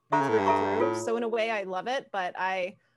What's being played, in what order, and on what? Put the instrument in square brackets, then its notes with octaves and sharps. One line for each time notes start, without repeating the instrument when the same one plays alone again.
[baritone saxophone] D3 [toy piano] A4 E5 A#5 C#6
[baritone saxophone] C#3
A2
G2
[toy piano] A4 E5 A#5 C#6
[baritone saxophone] A2 [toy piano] F4 A4 C#5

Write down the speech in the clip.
through and through. So in a way i love it but i